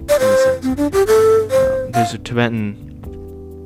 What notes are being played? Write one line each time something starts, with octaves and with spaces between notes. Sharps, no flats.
D5
C5
C4
D4
G4
A4
C5
F5